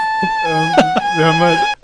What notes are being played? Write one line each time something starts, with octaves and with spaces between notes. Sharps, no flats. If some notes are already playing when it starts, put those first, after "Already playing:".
Already playing: A5
G#5
F#5
G#5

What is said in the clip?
ähm, wir haben halt,